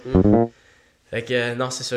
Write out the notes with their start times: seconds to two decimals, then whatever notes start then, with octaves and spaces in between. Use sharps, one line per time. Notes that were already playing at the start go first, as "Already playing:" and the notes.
0.15 F#2
0.24 G#2
0.33 A#2